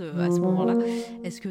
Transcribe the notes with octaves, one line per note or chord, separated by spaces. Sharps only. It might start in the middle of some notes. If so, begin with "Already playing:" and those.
F3
F#3
A#3